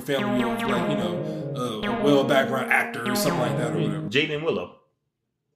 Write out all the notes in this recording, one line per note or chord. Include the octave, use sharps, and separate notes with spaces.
G#3
A#3
A#3
G#3
F3
G#3
F3
C#3
D#3
C#3
G#3
A#3
G#3
A#3
G#3
F3
D#3
C#3
D#3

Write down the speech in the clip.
family of like you know a, a well background actor or something like that or whatever Jaden and Willow.